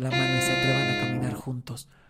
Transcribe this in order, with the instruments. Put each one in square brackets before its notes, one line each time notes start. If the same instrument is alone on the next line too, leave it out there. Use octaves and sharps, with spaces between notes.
[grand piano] C2 [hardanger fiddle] F4
[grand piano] C4
C2
G#3
G#2
G#2
D2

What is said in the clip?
la mano y se atrevan a caminar juntos,